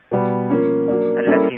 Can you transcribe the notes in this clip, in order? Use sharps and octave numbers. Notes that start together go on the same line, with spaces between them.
B2 G3 B3
F3 A#3 C#4
F#3 A#3 D4
G3 A#3 C#4 E4 A4